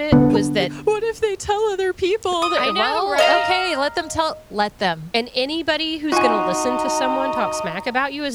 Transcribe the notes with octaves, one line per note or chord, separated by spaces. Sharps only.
D3 B3
D#6
D#5 F5 A#5
D#4 F4 F#4 D#5 G#5 A#5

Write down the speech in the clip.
it was that What if they tell other people that? I know, well, right? Okay, let them tell. Let them. and anybody who's going to listen to someone talk smack about you is